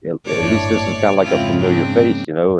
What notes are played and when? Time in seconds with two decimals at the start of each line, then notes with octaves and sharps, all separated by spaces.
0.25 G1 A2 D4 C#5 D5
1.22 F2 G#2 C#3 C4 E4 F4
1.60 A#3 C4 D4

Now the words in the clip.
At, at Yeah. least this is kind of like a familiar face, you know.